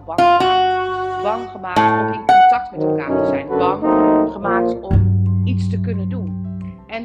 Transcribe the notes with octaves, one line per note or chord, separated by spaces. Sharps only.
F4
F#4
A2
F#5
D#3 F#3 C4
F#2 B2 D3 C#4 D#4 E4
F#2 D3 F#4 A4 B4
F#3 A3 A#3 C4 D#4
A#2 F3
G2 F#3